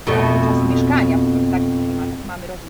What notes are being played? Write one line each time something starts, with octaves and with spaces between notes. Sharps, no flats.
F2 B2 A3